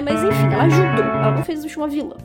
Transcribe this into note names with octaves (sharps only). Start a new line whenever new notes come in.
A3
C#3
C#3
C#4 F#4
A3
C#3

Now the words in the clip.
Mas, enfim, ela ajudou. Ela não fez uma vilã.